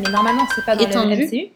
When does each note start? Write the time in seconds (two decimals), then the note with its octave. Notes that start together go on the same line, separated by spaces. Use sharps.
0.05 G6
0.16 C6
0.28 B5
0.39 B5
0.50 G6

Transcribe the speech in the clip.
mais normalement, c'est pas dans le MCU.